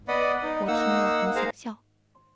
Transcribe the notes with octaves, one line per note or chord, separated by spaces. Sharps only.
B3 D5 D#5 F#5 B5
D#4
A#3 D#4 F#5 E6
G#4 A#4 C5 F5 A#5